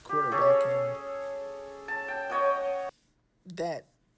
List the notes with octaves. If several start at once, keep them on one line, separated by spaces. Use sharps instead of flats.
G4
C#4 G#4 A4 C#5
A5
G5
C#5 D#5 F#5 G5